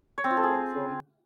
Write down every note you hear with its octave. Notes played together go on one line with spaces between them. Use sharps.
C#5
C4
F4
A4
G#4